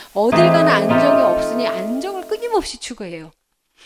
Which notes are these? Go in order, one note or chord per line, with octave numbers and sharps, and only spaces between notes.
E3 A3 C4 D#4 G4 G#4
A3 D#4 F4 G4 A4